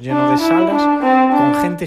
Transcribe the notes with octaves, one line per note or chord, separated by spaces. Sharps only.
D4
E4
D4
C4
D4